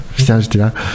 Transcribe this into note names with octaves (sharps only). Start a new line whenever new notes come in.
C3